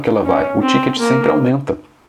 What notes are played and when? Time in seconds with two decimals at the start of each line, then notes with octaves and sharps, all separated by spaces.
0.24 C#4
0.62 C4
0.98 A#3